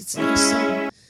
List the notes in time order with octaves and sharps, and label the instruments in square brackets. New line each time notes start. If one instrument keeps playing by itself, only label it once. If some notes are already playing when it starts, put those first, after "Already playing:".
[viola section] G#3 C#4 E4 E5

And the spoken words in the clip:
It's a nice song.